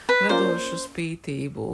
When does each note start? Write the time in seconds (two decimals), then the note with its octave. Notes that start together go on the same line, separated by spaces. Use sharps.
0.09 B4
0.29 A#3 C#4 F4 A#4 C5 D5